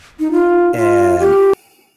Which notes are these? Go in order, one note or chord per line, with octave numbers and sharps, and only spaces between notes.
D#4
F4
F4
G4